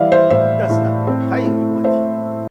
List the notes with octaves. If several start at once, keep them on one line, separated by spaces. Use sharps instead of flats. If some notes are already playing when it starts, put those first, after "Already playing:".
Already playing: E3 G3 D5 E5 F5
C5 E5
A2 C5 E5
A2
C4
A3
A3 C5 E5